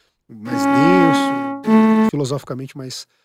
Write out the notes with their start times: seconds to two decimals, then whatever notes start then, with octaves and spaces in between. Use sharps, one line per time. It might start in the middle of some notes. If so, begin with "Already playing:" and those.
0.51 C#4
1.67 A3